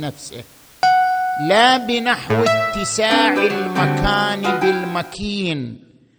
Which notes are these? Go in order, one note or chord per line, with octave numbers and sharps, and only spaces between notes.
F#5
A2
E5
C4 D4 B4 F5
E4 G4 B4 C5 D5
F#3
D3 F#3 G3 A3 C4
G#3 F4 F#4 B4
E4 G5